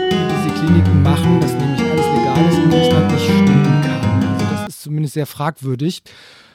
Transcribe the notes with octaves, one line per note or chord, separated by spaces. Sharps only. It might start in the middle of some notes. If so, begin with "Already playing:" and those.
Already playing: F#4
G#3
G4
D4
F#2
F#2
E3
B2
B2
C#4
A#3
G#4
F4
E3
D4
B3
G2
A#3
G3
D3
D#4
C4
G#2
G#2
G#3